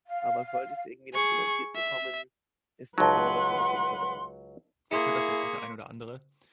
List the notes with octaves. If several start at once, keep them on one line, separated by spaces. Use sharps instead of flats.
F5
G#4 C#6
E5
C#2 F#3 D#4 B4 F#5 A5 C6
A#3 E4 G#4 C6 C#6 B6 C#7